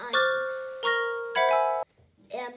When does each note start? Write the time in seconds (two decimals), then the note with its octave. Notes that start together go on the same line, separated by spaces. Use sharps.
0.13 C5 C#6 D6 F6 F#6 A6
0.83 A#4 A#5 C#6 F6 A#6
1.35 C5 E5 F#5 B5 G#6
1.49 E5 G#5 E6